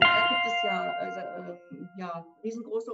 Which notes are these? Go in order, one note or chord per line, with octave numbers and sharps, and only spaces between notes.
F5 C6